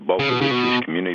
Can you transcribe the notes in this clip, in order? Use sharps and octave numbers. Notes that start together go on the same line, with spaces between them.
C#3
B2
C#3
B2